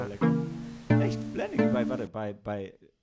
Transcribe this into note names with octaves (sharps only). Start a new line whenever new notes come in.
C#3 E3 A#3
A#2 A3 D4
A#2 A3 D4